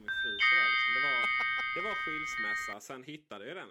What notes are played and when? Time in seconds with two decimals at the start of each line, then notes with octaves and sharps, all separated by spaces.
0.08 G6
0.39 D#6 A#6 C7 C#7 F#7 G7
2.37 A#6